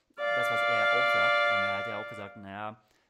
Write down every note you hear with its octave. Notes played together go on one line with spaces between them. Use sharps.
D5 F5